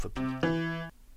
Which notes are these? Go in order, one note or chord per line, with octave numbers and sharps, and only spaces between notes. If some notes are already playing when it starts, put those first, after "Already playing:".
C3
E3